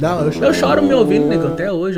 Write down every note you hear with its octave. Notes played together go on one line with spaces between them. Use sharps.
E2
E2
F2
G2
E3
D3
E3